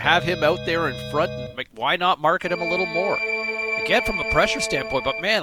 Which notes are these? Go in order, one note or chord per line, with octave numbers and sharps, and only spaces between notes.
C#2 G2 C3 G#3 B4 D#5
A3 D7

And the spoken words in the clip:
have him out there in front and like why not market him a little more? again from a pressure standpoint but man